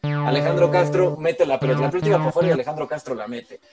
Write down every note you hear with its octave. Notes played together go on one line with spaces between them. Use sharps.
D3
D3
D#3
E3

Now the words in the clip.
Alejandro Castro mete la pelota, la pelota iba para afuera y Alejandro Castro la mete.